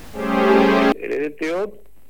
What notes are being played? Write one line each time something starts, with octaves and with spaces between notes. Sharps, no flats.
G3 A3 C#4 G4 G#4 C5